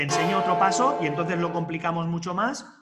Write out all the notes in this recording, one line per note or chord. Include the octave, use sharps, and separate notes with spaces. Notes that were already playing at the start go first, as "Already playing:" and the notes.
E2 F4 A4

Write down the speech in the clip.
enseño otro paso y entonces lo complicamos mucho más.